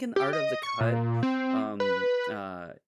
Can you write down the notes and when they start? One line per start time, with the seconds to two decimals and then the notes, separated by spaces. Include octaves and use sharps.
0.16 G4
0.33 D#5
0.63 C#6
0.80 A#2
1.23 C4
1.80 B4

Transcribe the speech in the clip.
in Art of the Cut, um, uh,